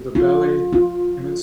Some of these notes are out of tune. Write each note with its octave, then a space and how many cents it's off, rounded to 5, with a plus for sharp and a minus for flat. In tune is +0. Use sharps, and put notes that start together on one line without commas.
F4 +30
F4 +10